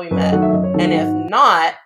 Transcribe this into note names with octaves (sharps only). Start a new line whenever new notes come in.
F#2 B4
D#5
D#3 F#3 A3 F#5
E5
F#2 D#5
C#5
D#3 F#3 A3 A4
F#4
G#2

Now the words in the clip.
we met? And if not,